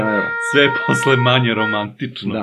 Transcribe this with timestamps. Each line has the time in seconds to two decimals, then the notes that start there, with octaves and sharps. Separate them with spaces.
0.01 A#4
1.57 A#4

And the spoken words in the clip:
krajeva. Sve je posle manje romantično Da.